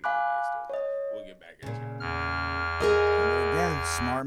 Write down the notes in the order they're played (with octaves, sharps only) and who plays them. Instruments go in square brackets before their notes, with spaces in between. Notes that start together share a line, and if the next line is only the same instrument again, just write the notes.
[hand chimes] F5 G#5 B5 D6 F#6
C#5 D#5
[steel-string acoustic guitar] A#2 C#3
[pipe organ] E2 F6
[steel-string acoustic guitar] G#4 A#4 D#5